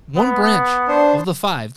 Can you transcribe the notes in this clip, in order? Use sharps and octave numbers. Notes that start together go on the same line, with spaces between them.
B3
D4 C5